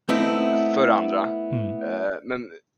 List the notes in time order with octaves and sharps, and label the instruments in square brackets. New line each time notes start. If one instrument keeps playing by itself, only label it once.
[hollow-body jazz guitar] A3 B3 C4 D#4 E4